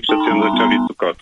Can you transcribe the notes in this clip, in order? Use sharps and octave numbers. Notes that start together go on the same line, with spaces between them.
D#4 G5 A5
B5
G3 G#5 A#5
A#5 C6
B3
A#5 C6